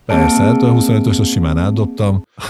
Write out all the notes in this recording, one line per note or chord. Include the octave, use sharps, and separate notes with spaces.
A#3 C4 G#4 A5 D7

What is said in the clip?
igen, persze, hát a 25-ös azt simán átdobtam,